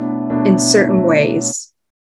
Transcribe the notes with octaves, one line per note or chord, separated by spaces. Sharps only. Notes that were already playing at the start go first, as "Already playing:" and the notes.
Already playing: B2 F#3 A3 D4 E4
B2 F#3 A3 D4
B2 F#3 A3